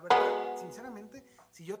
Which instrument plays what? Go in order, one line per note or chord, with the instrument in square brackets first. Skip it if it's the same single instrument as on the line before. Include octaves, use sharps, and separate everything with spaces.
[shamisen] F#3 G#3 B3